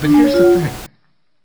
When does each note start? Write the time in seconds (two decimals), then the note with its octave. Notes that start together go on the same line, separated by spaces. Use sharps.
0.04 D4
0.14 G#5
0.24 C#5
0.34 F4
0.44 F#5